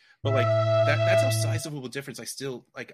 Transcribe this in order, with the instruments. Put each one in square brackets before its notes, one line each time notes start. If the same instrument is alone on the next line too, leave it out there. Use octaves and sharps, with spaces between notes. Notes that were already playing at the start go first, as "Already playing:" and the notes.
[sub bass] A2 [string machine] E5